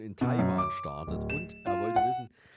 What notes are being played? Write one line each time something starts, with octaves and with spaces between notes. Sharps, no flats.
B2
F#2
D6
D1
E7
F4
F#5